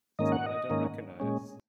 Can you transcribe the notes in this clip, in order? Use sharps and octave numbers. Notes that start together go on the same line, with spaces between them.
G#2 D#3 A#3 C#4 D#5
F#5
D#5
G#2 D#3 A#3 C#4
A#2 G#3 C#4